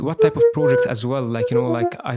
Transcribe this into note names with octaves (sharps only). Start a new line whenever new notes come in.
A4
A#4
B4
B4
A#4
E4
F4